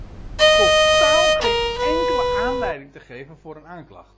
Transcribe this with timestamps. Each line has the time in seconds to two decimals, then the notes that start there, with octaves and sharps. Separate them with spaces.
0.39 D#5
1.42 A#4
1.78 B4